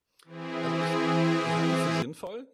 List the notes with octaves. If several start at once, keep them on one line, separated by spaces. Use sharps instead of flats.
E3 C4 E4 G#4